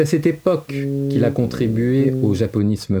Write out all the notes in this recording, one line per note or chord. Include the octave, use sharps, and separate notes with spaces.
C#3
B1
C3